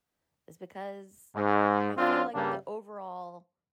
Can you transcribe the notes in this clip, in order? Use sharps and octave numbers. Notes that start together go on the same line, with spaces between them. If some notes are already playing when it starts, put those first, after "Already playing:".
G#2
F#2 C4 D4 F4
G2 C#3 G3 A#3 D4